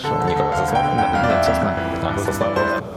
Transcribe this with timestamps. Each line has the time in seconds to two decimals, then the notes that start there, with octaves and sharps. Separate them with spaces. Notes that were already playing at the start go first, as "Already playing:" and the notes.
0.04 D3 A4
0.20 D2
0.27 A4
0.36 D2
0.52 D3 F5
0.68 D2
0.75 G5
0.83 D3
0.98 F2 G5
1.14 F2 F5
1.24 D5
1.30 F2 E5
1.46 F2 E5
1.62 F2
1.77 E3
1.93 E3
2.09 G2
2.25 G2
2.41 E3 D5
2.56 E3 C5